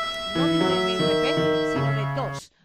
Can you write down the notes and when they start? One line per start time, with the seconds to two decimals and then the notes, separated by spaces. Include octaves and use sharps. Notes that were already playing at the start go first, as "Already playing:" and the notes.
Already playing: E5
0.35 E3
0.61 F#3
0.99 D#3
1.37 D#3
1.76 C#3